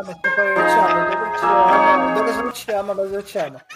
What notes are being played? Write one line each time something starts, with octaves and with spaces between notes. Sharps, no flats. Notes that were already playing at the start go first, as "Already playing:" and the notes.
C5
F3 D#4 G#4 A#5
E5 D#6
F3 A#3 G#5 E6
C4 D#4 G#4 C#5